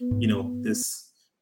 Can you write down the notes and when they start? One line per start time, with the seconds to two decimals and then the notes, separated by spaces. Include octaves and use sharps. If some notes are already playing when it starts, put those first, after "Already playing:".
Already playing: B3
0.11 G#2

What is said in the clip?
you know, this